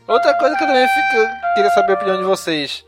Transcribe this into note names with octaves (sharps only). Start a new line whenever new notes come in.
F5
G5
F5
D5